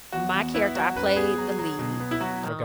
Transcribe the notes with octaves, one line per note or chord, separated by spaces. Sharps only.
E2 F#4
E2
B3 E4
F#3 F#4
F#2 B4
B3 G#4
F#3
F#3
B2
B3
E4
F#3 F#4